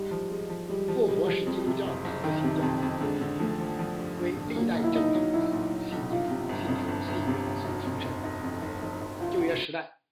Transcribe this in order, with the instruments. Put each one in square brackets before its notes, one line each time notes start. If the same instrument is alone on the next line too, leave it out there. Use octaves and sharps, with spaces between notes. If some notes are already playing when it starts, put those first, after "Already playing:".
Already playing: [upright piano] G#2 [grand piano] G3
[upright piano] F3
G#3
F3
[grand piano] G3 [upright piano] G#3
[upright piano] F3
[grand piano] G3 [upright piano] G#3
[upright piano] F3
[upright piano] F2 [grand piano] G3
[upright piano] C3
F#1
F#1
D#3
C3
F2
F2
[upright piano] D3 [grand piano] G#3
[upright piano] D3
[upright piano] F3 [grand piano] A3
[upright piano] F3
F3
G2
G2
D3
[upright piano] F#3 [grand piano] A#3
[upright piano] B1
[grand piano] E4
[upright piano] B1 [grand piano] D#4
[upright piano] F#3
[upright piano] F#3 [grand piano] E4
[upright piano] A#2
F#3
B1
[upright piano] G1 [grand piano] F4
[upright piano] C3
G1
F2
G1
G1
C3
G1
[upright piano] F1 [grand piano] F#4
[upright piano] F2
F1
F1
F2
F1
F1
F1
[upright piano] D2 [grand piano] F4
[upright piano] D2 [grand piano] F#4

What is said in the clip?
复活是基督教的核心教义，为历代正统的信经、信条、信约所重申。旧约时代。